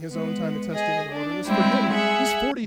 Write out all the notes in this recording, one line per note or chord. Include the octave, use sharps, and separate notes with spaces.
G#3 B3
G#4 D#5
D4
G3 G#3 C4 E4 G5
G#4 E5 F#5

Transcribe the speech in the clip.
his own time of testing in the wilderness. For him, these 40